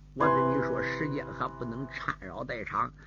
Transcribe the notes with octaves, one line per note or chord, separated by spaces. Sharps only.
C3 E3 B4 C6 G#6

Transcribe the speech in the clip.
我对你说，时间还不能缠绕太长，